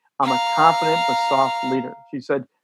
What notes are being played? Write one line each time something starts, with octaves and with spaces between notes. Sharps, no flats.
F5 A#5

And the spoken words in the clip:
I'm a confident but soft leader. She said